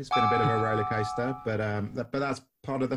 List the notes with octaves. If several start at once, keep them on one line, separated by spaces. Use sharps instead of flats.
F#5 G#5 D6 E6 D7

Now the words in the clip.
It's been a bit of a roller coaster, but um, but that's part of the